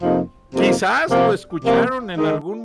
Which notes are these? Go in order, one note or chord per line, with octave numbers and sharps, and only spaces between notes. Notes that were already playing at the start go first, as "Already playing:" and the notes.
F2 C3 F3 A#3 D#4
F2 C3 F3 A#3 D#4
C3 F3 A#3
C3 F3 A#3
D#3 G#3 D#4